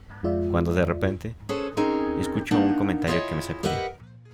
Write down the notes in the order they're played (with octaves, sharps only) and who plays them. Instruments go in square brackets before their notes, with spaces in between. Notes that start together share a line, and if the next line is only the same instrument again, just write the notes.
[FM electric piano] F2 G#3 F4 D5 E5
[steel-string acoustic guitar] C#4 G#4 A4 B4 C5
C4 C#4 D#4 G#4 A#4
A#3 D4 D#4 A#4 F#5
E4 F4 G#4 B4 C#5 D#5
G4 A#4 B4 D#5 E5 F#5